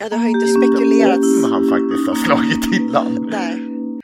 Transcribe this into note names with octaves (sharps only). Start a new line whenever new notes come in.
A#3
G4
C#4
C#4
G4
E4
E4
C#4
D#4
A#3
A#3
D#4
B4
B4
A#3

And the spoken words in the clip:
Ja, det har ju inte, spekulerats. Inte om han faktiskt har slagit till han. Nej.